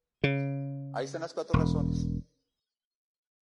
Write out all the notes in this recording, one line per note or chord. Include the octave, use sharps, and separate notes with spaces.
C#3
E1